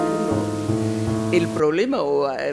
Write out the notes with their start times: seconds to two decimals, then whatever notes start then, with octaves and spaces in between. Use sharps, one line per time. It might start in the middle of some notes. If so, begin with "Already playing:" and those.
Already playing: E3 A3 D#4 F4
0.31 G#2
0.68 A2
1.07 A2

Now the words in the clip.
uno y el problema o uh,